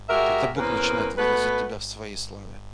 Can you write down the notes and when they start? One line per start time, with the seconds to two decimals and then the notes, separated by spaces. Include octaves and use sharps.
0.09 G#3 F#4 G4 A#4 E5
0.57 E2 A#3 C4 C#4 A#4 B4
1.17 A3 B3 F#4 B4